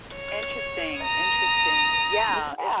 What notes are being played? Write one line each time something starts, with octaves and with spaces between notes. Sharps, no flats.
C#5
A#5 D#6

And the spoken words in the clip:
Interesting, interesting. Yeah, Yeah.